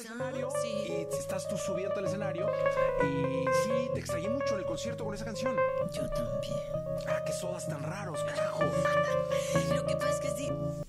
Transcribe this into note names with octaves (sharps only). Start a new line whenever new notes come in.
G2 D3 C5
C#5
D5
D5
C#5
G#4
G2 D#3 C#5
D5
D#5
D5
D#5
D5
G#2 D#3 C#5
D5
D#5
C5
C#5
C#5
C5
B4
F#2 C#3 E3 B4
C5
C5
C#5
E2 B2
D5
C#5
C#5
G#2 D#3
C5
C5
C5
C#5
E2 C3 D#3 D5
D#5
D5
C#5
D5
E2 C3 E3 D#5
C#5
D5
D#5
G#2 D#3
D5
D#5
F2 C#3 E3 D5
C#5
D5
D5
C5
C#5
E2 C#3 E3 C#5
D5
D#5
D5
E2 C#3 E3 D5